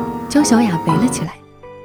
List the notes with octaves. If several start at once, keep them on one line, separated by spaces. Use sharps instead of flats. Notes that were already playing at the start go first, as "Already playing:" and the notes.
Already playing: E2 B2 A#3 A#5
G#5
G#2 E3 G#3 B3 A#5
G#5
A#5
E2 C#3 F#3 A#3 B5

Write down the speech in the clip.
将小雅围了起来。